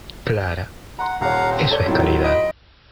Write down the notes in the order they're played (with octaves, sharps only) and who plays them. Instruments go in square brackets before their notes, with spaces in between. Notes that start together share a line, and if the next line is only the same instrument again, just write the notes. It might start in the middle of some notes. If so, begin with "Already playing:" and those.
[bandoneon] F#5 [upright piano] A#5 C6
[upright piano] D#1 C#5 [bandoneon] F5 F#5 A#5
[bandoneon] C4 C5
[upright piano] A4 C#5 D5
[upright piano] A2 F#3 C4 [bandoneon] D#4 F4
[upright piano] D#5 D7 [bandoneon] B5